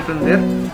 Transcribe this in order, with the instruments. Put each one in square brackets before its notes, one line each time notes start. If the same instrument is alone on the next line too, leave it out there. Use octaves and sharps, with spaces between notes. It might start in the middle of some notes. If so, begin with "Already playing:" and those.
[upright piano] F#3 B3